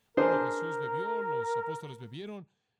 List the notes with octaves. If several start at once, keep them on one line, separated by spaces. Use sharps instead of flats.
D4 G#4 A#4 C5